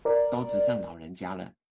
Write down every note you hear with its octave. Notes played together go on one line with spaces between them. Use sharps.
A#4 D5